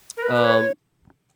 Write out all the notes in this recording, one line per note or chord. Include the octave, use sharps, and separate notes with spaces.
A#4
B4
B4
C#5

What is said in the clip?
um,